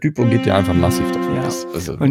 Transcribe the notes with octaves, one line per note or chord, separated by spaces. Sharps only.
F#3 C4
F4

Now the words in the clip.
Typ und geht dir einfach massiv auf den Ja. Also, Und